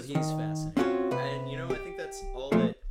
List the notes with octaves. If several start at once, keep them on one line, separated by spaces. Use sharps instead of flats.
D#3
C4 C#4 F4 F#4 A#4 C#5
C3 B4
G4
A#2 F3 G#3 A3 F4